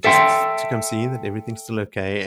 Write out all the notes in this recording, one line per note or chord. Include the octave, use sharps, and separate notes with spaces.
A4 E5 G5 C6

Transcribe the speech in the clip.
just to come see that everything's still okay.